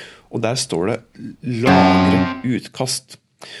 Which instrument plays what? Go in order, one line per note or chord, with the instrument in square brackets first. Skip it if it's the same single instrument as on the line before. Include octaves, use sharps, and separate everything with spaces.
[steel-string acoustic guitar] F#2 [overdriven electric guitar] C4 A5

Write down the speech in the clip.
Og der står det 'lagre utkast'.